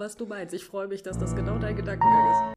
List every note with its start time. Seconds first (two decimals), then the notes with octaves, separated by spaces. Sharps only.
1.09 A#1 E3
2.01 A3 C#4 A#5